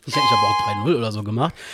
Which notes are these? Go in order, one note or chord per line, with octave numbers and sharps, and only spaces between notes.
G#5 C6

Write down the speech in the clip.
Ich, ich habe auch 3-0 oder so gemacht.